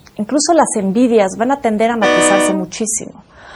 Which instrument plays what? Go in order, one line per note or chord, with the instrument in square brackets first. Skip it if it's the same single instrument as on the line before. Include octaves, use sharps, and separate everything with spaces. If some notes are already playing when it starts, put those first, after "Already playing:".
[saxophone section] B3 F#4 D5 [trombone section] D#4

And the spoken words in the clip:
Incluso las envidias van a tender a matizarse muchísimo,